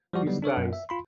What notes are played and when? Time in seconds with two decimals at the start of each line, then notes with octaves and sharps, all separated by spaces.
0.13 F3 G3 F#4 D5
0.26 D3 F#3 G3 B3 D#4
0.42 D4 A4 C#5 D5
0.57 F#2
0.73 E5
0.89 F4 B5 C6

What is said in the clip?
cristais